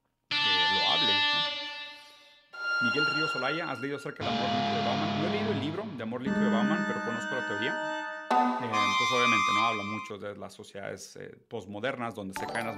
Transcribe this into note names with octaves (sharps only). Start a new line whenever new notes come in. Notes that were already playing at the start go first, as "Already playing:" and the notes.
D4
F6
G#2 F4
G3 G#3 D#4 A5 F#6
B3 A5
C6 D6 D#6